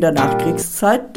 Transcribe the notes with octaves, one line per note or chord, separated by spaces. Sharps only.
A#2 G3 D4 F4